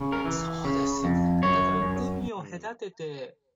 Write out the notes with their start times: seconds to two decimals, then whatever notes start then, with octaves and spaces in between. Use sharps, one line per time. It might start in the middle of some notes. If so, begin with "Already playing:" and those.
Already playing: C#3
0.12 A#4
0.25 E3
0.65 C#3
1.04 F2
1.43 F#2 C#5
1.82 F#2